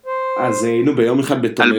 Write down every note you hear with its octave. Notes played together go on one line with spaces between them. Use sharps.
C5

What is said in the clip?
אז היינו ביום אחד בטולדו.